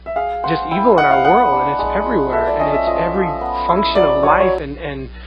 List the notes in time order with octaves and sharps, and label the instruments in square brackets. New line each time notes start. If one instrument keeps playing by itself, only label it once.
[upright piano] E5
[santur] G#4 [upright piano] F5
[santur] C5 [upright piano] F#5
[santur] E4 [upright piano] G5
[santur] D#5 [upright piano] F#5
[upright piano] F5
[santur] B3 [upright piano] F#5
[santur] D4
G#3
F4
[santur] A3 [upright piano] E5
[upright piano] D5
[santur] C#4 [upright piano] D#5
[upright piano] E5
[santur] F3 [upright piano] D#5
[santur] F3
B3
E4
[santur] F#3 [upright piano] D5
[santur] F#3 [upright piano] C#5
[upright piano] C#5